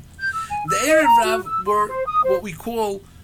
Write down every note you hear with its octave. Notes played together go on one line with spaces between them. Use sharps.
G6
E6
G#5
E6
D#5
A#5
F#4
E6
C6
C5
D#6
C5